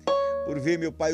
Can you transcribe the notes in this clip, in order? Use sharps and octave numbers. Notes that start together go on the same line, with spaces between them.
C#5